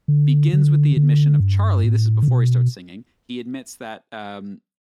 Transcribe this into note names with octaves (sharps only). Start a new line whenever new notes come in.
D3
D3
D3
G2
A2
D3
B2